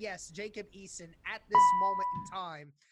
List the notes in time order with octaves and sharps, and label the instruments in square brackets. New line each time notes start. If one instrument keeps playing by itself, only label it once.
[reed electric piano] B5